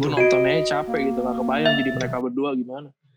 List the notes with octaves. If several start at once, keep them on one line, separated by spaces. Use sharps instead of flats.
F#4 D#5 D7
A#3
E5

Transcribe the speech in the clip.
Gue nontonnya capek gitu, nggak kebayang jadi mereka berdua gimana.